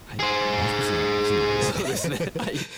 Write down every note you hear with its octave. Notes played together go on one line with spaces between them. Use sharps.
G#4 C5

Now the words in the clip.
はい。もう少しで10億ですね。そうですね。はい。